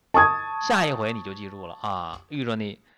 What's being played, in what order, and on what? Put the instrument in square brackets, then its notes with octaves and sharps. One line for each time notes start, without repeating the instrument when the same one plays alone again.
[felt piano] A5 C#6 D#6 G#6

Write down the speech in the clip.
下一回你就记住了啊，遇着你